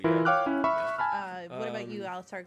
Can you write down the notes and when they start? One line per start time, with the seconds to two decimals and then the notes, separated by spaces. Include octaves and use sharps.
0.04 E3 E4 F4 A#4
0.25 C#5 F5 G5 D6 F6 F#6
0.46 C#4 E4
0.64 E5 B5 C#6 E6
0.98 G#5 A5 B5 F6